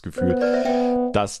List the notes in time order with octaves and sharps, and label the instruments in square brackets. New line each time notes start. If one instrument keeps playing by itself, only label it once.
[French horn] B3 [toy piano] C5
[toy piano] C5
B4 D5
C5 E5
[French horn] B3 [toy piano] E5 G5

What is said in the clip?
Gefühl, dass